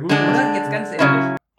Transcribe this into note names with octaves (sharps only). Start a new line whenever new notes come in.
D3 G#3 D4
C#3 F#3 C#4 E4